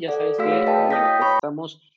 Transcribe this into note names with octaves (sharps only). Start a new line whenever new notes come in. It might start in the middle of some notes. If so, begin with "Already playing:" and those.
A4 D5 F#5
A3 F#4 G#4 F5 E6 B6
E4 C#5
B4 D#5 G5 A5
G5 D#6 G6 A#6 B6
C#5 B5 C#6